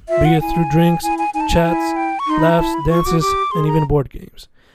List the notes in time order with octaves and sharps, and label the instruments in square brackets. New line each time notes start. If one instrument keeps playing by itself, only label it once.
[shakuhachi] F4 [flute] E5
[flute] F#5
[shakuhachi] E4 [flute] G#5
[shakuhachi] E4 [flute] G#5
[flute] G#5
[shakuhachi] D#4 [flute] G#5
[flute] A5
G#5
A5
[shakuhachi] E4 [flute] G#5
[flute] G5
C#6
[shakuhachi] D#4 [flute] C6
[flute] B5
A#5
[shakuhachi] E4 [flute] A5
[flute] B5
[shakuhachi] F4 [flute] C#6
[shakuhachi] F#4 [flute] D6
[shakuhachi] G4 [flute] D6
[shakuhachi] G#4 [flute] C6
[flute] A#5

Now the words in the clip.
be it through drinks, chats, laughs, dances, and even board games.